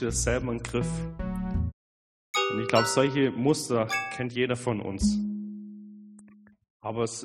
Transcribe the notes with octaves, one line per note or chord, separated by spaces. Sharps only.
B1 F2
A#1
E3
D#1 F#3 A3
E2 A2
G4 B4 G#5 D#6 C#7
A#5 E6 F#6 B6
G5 D6 G#6 C#7 E7
G#3 E4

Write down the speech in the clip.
wieder selber in den Griff. Und ich glaube, solche Muster kennt jeder von uns. Aber es